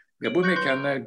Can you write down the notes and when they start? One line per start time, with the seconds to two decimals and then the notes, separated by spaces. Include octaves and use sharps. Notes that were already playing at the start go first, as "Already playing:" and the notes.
0.25 C#5 D7 F#7
0.42 C#6 F#6 G6 A#6 C#7 F#7
0.56 B4 C6 G6
0.70 D7 F7